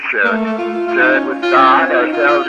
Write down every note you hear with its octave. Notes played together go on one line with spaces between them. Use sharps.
A#3
A3
A3
F4
F4
F4
D#4
C#4
F4
C#4
C4
F4
D#4
F4
F4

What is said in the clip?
share it. It with God, ourselves,